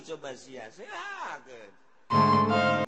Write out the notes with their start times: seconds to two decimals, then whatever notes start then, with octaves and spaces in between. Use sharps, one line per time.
2.11 G#2 D3 A3 C6
2.50 D#4 C5 F5